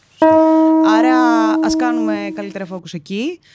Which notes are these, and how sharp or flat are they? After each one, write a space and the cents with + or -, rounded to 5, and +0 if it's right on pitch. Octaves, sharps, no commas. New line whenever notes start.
D#4 +40